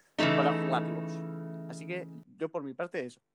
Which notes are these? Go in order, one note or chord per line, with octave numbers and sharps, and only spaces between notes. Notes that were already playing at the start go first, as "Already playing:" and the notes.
C#3 E3 F#3 A3 D#4